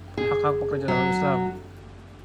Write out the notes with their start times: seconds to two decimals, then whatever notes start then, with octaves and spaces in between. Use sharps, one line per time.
0.17 G#4
0.88 F#3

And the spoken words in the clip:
hak-hak pekerja dalam Islam.